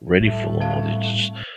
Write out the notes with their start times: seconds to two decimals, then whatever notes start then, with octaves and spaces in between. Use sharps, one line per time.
0.21 A2 G3 A3
0.61 C4 F5